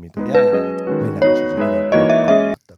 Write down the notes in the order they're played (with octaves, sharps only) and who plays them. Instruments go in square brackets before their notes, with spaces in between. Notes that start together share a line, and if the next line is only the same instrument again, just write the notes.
[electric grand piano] G#3 B3 D#4 G#4 B4
[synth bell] B4
[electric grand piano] F#3 C#4 G#4 D#5
D#3 G#3 C#4 F#4
[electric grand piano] B3 D#4 F#4 [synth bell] C#5
[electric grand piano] G#3 D#4 G#4 B4 E5
[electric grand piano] E3 A#3 D#4 F#4 C#5 [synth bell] D#5
[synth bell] E5
[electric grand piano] G#3 C#4 G#4 D#5 [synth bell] E5